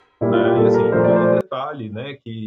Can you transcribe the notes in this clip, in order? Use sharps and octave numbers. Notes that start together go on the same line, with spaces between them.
A#2 G3 A#3 E4
F4
G4
A#2 G3 A#3 A4
A#4
A#2 F3 A3 C5
D5
C5